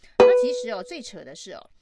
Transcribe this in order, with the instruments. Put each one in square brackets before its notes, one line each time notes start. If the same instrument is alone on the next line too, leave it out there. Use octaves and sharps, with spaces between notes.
[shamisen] B4